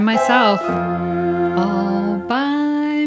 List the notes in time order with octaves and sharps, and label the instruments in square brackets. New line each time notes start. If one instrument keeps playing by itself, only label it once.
[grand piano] C5 G5 G#5 [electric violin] E5
[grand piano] F2 D#6 [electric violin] F4